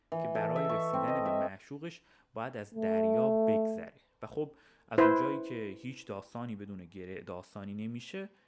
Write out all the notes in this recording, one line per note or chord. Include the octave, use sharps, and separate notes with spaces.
E3
A4
E5
C#6
C4
D#5
E5
A3
E4 B4 C5